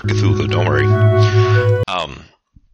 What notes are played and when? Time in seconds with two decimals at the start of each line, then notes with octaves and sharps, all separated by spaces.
0.04 G#2 F#4
0.26 F#4
0.33 G#2
0.47 F#4
0.61 G#2
0.69 F#4
0.90 A2 E5
1.10 F#4
1.33 F#4
1.53 B4